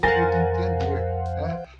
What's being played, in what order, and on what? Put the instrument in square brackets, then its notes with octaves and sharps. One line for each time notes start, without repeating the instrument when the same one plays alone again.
[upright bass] F2 [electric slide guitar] A#4 [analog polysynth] C5 F5 F#5 [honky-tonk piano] G#5 A6 A#6